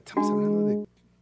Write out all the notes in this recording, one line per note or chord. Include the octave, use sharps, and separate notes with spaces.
G#3 D4 F#4